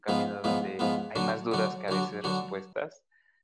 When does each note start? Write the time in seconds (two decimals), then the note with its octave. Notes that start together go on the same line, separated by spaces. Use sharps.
0.08 G#2 F3 B3
0.44 G#2 F3 B3
0.79 G#2 F3 B3
1.16 D3 F#3 D4
1.51 D3 F#3 D4
1.88 D3 F#3 D4
2.24 D3 F#3 D4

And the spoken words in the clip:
camino donde hay más dudas que a veces respuestas,